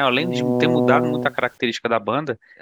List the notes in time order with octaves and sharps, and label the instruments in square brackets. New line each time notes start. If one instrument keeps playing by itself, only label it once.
[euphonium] B2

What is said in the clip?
Além de ter mudado muito a característica da banda,